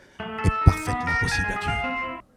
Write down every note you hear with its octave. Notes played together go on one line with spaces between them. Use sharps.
A3
A4
D#4
B3
A#4
A#4
G#5
G#3
G#4
F5
C4
E4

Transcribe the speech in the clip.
est parfaitement possible à Dieu.